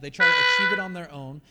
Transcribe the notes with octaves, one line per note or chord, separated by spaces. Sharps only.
B4